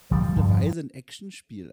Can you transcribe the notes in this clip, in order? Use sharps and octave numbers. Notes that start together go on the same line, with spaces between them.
D3 F3 G3
G2